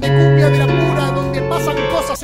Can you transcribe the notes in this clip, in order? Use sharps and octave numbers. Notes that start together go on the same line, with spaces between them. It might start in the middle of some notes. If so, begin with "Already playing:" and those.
C#3 B5
B4
F#3 C#4 F4 B4
A4
A4 A#4
C5 C#5 B5 D6